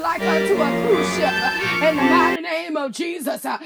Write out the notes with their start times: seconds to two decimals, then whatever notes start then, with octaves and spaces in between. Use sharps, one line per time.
0.18 G3 E4 G4 A#4 D5
0.50 A#2 C#3 F3 A#3 F4
0.89 F#2 B3 G#4 D6
1.20 A5 E6 G6
1.61 A#2 F3 C#6 D6 F6
1.94 C4 F4 G4 A4 C5